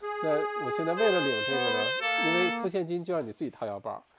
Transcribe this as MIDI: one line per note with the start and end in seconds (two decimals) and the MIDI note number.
0.03 1.27 68
0.98 1.98 72
1.51 1.82 59
2.01 2.64 58
2.01 2.55 69